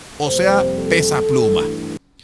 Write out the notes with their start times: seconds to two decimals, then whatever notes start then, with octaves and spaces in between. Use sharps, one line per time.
0.25 F2 C3 G3 A#3 C5
0.79 A4
1.33 G2 E3 A3